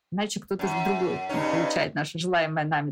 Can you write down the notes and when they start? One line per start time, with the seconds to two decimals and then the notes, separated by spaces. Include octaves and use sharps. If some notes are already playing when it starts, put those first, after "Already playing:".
0.59 F#2
1.29 G2 C#3 C#4 D#4